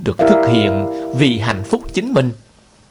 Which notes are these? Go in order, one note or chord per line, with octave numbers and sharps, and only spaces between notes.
E4 G4 A#4 D5 E5 F5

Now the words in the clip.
được thực hiện vì hạnh phúc chính mình.